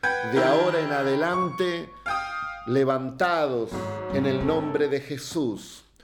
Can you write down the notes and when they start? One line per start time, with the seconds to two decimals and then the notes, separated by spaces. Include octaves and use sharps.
0.03 B4 F#5 G5 G6 G#6
0.36 D#3 E4 G4 A#4
1.33 C#6
2.06 F5 G5 D#6
3.71 G#2 D#3 F#3 C#5
4.10 A2 G3 C4 C#4
4.41 D#4 A4